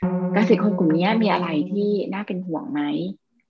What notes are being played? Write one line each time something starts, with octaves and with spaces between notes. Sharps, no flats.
F3 F#3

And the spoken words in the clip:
เกษตรคนกลุ่มนี้มีอะไรที่น่าเป็นห่วงไหม